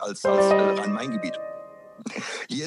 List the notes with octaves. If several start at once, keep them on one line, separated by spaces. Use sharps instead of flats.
G3 C5
D5
D#5